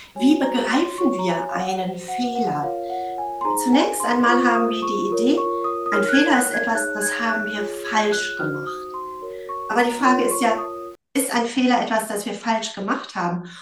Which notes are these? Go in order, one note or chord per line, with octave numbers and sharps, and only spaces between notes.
F#4 C#5 G#5
A#5
C6
F#4 C#5 C#6
A#5
G#5
F5
F#5
F#4 C5
F#5
F#5
F4 A#4 C#5 F5
F#5
G#5
C6
D#4 G#4 C5 A#5
G#5
C6
F4 C5 C#6
C#6
D#6
C#6
F4 A#4 C#5
C#6
D#6
D#6
D#4 A#4 C#5 F6
F#6
G#6
F#6
G#6
D#4 G#4 C#5 F#6
G#6
F#6
F4 G#4 C#5
G#6
F#6
D#4 F#4 C5 F6
D#6
C6
F#4 A#4 C#5
C#6
A#5
F4 A#4 C#5 C6
C#6
D#6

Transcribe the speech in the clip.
Wie begreifen wir einen Fehler? Zunächst einmal haben wir die Idee, ein Fehler ist etwas, das haben wir falsch gemacht. Aber die Frage ist ja, ist ein Fehler etwas, das wir falsch gemacht haben?